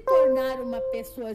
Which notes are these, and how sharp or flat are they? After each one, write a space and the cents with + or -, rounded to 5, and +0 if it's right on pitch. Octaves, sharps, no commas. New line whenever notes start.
C5 +5